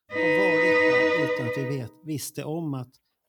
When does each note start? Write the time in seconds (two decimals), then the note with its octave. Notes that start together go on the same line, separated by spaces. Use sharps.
0.12 D#4 B4